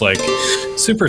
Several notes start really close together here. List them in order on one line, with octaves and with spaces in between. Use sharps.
A4 C5 A5 G4